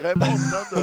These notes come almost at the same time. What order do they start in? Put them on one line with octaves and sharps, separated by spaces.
F3 C#3 C4 E3